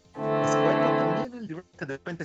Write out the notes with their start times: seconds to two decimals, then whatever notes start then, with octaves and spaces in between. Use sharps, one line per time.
0.18 D3 E3 A3 C4